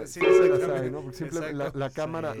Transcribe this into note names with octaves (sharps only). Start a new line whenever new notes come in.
F#4 G4 A4 C#5